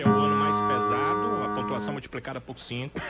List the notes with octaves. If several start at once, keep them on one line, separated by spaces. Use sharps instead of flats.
G#2 D6